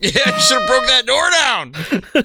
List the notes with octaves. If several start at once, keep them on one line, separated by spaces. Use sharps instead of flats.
D#5